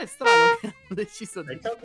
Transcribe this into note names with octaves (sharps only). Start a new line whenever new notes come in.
A#4